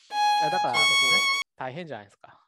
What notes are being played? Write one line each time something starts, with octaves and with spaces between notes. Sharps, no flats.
G#5
C#6